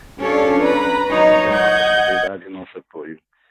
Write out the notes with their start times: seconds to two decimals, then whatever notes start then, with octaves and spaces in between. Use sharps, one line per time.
0.19 C#4 D4 A4 C#5 F5
0.59 B4 A#5 B5
1.08 F#3 D#4 C#5 D#5
1.52 D#5 F#5 G6 G#6